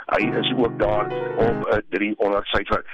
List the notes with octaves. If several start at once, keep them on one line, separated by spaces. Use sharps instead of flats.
C3 D#3 G#3 F#4
F4
F#4
F4
F#4
B4
A#4
A4
C3 D#3 G#3 G#4